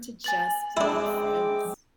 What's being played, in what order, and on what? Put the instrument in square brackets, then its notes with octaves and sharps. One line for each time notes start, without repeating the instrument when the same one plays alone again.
[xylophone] G#5 A6 F#7
[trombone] G#3 [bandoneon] C4 G5 D6 [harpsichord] D4 E4